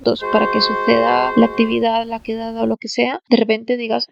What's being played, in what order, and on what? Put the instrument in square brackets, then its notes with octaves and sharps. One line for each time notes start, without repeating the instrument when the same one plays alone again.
[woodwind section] G#3 F#4 C5